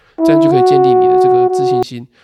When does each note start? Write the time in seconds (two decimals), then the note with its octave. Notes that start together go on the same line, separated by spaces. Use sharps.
0.20 E4
0.52 F#4
1.49 F#4